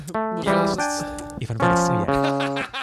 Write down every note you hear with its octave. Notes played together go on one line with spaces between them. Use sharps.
A3
E3 G3 G#3
D4 G5 G#5
F3 C#4
C#3